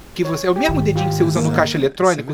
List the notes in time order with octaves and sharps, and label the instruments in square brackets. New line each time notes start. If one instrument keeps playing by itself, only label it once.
[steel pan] C#5
G4
[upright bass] G#2 D#3
[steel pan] F4 G4
A#3